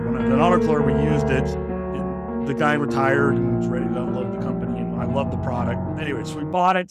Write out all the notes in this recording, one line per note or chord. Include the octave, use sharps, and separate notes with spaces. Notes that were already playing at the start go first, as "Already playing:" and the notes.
Already playing: A1 A#3
A#3
A3
D2
D2
F#3
F#3
F#3
A#3
A#2
A#2
A#1
A#1
A2
G3
A#1
A#1
F#1
F#1
F#2
D#3
D#3